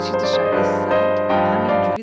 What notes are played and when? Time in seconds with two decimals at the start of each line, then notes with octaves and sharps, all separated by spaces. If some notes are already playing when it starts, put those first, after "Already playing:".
Already playing: G2 F3 G#4 C5
0.14 C5
0.23 D5
0.33 G#4 C5
0.45 D#5
0.52 G2 F3 B4 D5
0.91 C5 D#5
1.29 G2 F3 D#5 G5
1.68 D5 F5